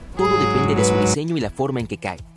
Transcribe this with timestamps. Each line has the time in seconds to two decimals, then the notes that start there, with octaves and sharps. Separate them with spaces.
0.18 G#2 F#3 G#4
0.76 B4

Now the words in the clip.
Todo depende de su diseño y la forma en que cae.